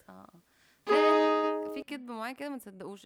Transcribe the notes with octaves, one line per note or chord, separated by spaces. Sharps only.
D#4 G#4